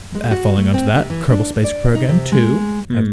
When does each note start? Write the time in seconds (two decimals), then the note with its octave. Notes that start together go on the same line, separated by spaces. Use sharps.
0.15 G#3
0.31 F#4
0.58 A3
0.74 C4
0.96 C3
1.10 E3
1.30 D4
1.64 D5
1.95 D#4
2.09 C3
2.32 G#3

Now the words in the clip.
uh, following onto that, Kerbal Space Program 2 has Mm.